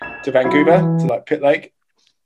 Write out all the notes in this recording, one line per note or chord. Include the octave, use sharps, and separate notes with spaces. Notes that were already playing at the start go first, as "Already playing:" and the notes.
G#6 E7
F#3 E4 F#4 G#6
E3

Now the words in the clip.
to Vancouver to like Pitt Lake.